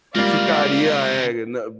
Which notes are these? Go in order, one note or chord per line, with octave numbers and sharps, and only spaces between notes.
C#3 G3 G#3 A#3 C4 F4 D5 F5